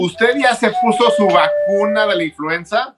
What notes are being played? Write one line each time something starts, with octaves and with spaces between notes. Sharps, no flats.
E5
F#5
D5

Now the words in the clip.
¿Usted ya se puso su vacuna de la influenza?